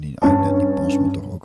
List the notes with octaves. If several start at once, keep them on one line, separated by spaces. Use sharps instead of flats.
G2 C#4 C#5 A5